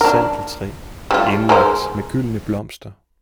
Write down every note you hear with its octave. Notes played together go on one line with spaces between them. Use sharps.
D4 A#4
G3 A3 F4
G#3 A#4 C5